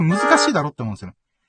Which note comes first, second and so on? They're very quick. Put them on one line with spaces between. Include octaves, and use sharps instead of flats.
D5 G#4 A#4 D4